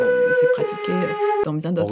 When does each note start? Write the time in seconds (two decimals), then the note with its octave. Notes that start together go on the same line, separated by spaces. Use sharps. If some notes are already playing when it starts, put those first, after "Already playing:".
Already playing: B4
0.56 B4
0.59 G#4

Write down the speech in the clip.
c'est pratiqué dans bien d'autres.